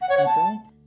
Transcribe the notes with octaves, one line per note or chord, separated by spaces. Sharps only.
F#5
C#5
F#5
A5